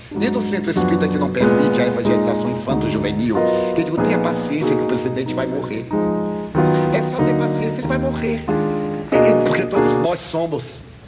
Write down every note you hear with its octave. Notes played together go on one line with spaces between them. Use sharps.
G#2 F#3 D4
F#2 F3 B3 D4 F#4
A#2 G#3 B3
A#2 G#3 D#4
D2 D3 G#3 D#4 F#4
F#3 B3 F4 A#4 D#5
A#2 F3 B3 D#4 G#4
B2 A#3 D#4 G#4
F#3 B3 D#4
F3 G#3 D#4
D#3 F#3 B3 F4
D3 F#3 A#3 D#4
D#2 D#3 A#3
D#3 G#3 D4 F4 G#4
B2 A#3 D4 G#4 D#5
B2 A#3 D4 G#4